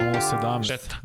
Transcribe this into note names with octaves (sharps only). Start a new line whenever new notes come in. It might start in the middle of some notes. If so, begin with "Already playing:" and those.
Already playing: C4 F4
D3 G4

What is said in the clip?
0-17 Šteta.